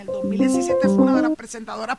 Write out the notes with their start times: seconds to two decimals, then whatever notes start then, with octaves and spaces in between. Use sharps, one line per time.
0.08 C5
0.24 G3
0.39 C4
0.54 F4
0.69 C5
0.84 G3
0.98 C4
1.14 D#4